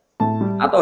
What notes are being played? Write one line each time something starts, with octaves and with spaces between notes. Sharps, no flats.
A2 A5
G3